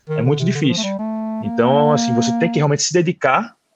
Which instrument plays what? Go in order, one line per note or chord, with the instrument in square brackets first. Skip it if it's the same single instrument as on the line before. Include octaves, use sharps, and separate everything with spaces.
[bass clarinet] D#3
D3
C3
D3
D#3
F3
A3
G3
A3
A#3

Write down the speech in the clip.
É muito difícil. Então, assim, você tem que realmente se dedicar